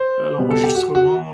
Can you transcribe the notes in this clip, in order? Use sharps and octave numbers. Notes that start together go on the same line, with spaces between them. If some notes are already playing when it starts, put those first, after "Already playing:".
Already playing: C5
B2 G3 B3
A4
G4
F#4
F#4